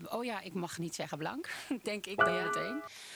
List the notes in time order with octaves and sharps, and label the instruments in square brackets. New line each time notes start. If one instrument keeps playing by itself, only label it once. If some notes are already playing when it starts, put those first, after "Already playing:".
[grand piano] G#4 E5 D6 F#6